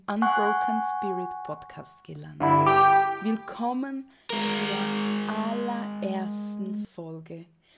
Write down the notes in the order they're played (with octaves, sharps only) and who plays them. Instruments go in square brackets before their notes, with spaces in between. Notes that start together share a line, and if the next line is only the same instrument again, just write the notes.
[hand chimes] F#5 G#5 C#6 F#6
[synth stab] G2 D3 E4
G4 G5
[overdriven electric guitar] G#3 A#4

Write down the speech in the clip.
Unbroken Spirit Podcast gelandet. Willkommen zur allerersten Folge.